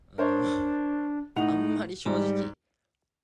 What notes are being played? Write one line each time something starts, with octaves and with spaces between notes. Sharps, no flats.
D4 A#4 C5 C#5
A2 D#4 F#5 F7
G#2 G3